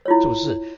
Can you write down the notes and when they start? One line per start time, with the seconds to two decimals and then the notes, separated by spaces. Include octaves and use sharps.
0.06 C#5
0.08 F4
0.11 E4